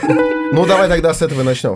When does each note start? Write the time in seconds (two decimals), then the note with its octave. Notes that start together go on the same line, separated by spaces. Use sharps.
0.03 D4 D#4
0.19 B4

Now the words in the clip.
Ну, давай тогда с этого начнем.